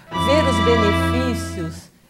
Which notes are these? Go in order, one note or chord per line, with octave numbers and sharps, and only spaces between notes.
F2 E4 B5 D6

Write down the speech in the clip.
ver os benefícios